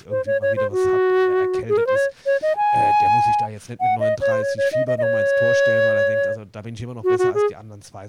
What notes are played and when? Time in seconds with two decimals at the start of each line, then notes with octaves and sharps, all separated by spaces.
0.11 C5
0.27 C#5
0.42 C#5
0.56 C5
0.72 F#4
1.69 G#4
1.78 A#4
1.87 C5
1.96 C#5
2.26 C#5
2.42 D#5
2.57 G#5
3.81 F#5
4.00 D#5
4.21 C#5
4.32 C5
4.42 C#5
4.57 C#5
4.72 D#5
4.87 D#5
4.98 D#5
5.03 C#5
7.04 F#4
7.19 F#4
7.34 G#4